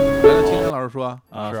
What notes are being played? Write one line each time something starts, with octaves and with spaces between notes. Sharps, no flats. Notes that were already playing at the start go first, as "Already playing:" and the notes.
Already playing: C#3 C#5
A4